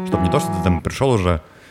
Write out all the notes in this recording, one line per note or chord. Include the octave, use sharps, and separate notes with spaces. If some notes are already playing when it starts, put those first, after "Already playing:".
Already playing: F#3
E3